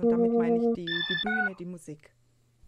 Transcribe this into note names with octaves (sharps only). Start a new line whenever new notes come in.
A#3
A6
F#5